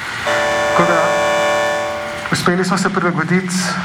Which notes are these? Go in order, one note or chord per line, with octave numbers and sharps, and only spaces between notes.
A2 F#4 D5